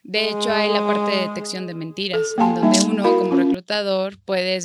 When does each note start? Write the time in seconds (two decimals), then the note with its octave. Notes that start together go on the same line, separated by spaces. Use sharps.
0.21 G#3
2.14 A4
2.38 A#3 G4 F5 G#5 A5 C6
2.62 G3 A#3 D#4 E5
3.04 E4 F#4 A#4 F5 B5
3.31 C#4 F4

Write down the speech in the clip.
De hecho, hay la parte de detección de mentiras, en donde uno, como reclutador, puedes